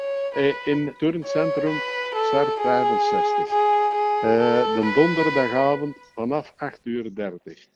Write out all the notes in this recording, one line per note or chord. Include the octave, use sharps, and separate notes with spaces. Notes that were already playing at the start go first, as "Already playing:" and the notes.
Already playing: C#5
B4
C#5
B4
A4
G#4
G#4
G#4
A4
B4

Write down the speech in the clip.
eh, in het turncentrum Start 65. Uh, de donderdagavond vanaf 8.30 uur.